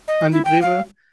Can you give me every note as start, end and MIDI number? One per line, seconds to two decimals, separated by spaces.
0.08 0.27 75
0.32 0.42 64
0.45 0.60 79
0.62 0.81 77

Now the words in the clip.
Andi Brehme.